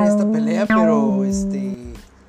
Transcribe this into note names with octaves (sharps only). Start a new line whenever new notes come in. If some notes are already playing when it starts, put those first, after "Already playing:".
Already playing: G#3
A3
A3
G3